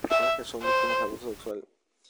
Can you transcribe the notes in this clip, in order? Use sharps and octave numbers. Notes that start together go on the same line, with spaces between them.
E5
C5